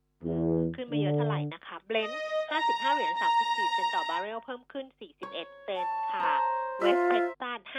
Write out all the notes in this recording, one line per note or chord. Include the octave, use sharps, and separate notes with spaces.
E2
D3
D#5
A#5
A#5
C#5
A5
C5 A#5
F4 E5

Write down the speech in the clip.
อืมอืมขึ้นมาเยอะเท่าไหร่นะคะ Brent 55เหรียญ 34เซนต์ต่อบาร์เรลเพิ่มขึ้น41 เซนต์ค่ะ West Texas